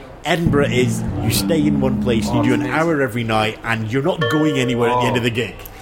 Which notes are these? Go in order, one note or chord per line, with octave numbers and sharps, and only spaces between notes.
A#2 D#3 F3 A3
F#2 B2 D4
E1 G3 C4 D4
D2 G#3
D4
A#4 D5 C#6 A6 G7